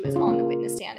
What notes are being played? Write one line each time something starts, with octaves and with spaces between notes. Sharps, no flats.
C#3
F4
A#3